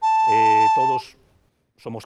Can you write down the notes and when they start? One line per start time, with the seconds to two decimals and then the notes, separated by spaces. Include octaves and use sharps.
0.02 A5